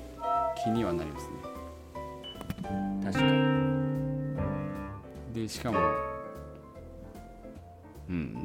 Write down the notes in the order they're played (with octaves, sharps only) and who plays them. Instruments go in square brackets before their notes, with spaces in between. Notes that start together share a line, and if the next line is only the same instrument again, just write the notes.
[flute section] E5 F5 A#5 E6
E5
F5
E6
F4 D5
G#4
[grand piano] F#7
[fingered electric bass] G2
[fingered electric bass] D3 [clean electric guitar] C4 A#4
[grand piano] G2
[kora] A4 C#5 D#5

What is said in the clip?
気にはなりますね。確かに。でしかもうん。